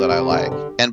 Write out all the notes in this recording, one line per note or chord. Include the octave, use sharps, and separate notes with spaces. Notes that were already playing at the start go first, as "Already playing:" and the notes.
Already playing: C4 G4
C3
D3
D3